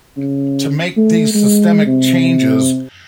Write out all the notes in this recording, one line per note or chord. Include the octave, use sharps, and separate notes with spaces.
C#3
A3
G#3
C3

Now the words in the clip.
to make these systemic changes,